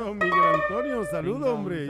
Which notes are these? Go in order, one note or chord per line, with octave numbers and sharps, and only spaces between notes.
D#5
C#6
D5
D5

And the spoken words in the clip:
don Miguel Antonio, saludo, Venga, hombre.